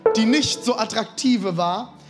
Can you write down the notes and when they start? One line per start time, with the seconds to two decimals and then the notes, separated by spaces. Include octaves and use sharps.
0.06 A4